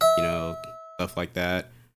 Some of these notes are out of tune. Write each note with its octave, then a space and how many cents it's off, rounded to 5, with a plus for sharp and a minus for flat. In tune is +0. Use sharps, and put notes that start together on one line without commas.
E5 -25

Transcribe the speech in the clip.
you know, stuff like that.